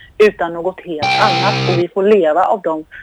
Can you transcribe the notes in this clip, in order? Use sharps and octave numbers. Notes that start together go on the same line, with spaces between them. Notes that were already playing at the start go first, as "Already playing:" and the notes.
C2 G5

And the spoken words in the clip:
Utan något helt annat. Och vi får leva av dem.